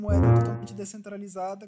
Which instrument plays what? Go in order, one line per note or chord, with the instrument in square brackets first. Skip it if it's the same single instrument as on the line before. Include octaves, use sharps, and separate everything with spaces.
[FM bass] F2
A#2